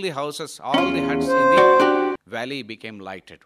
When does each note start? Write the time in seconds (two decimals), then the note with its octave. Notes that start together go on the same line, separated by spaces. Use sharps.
0.74 E2 C#4 F4
1.27 C5
1.57 F#4 D5
1.80 D4 F#4 G4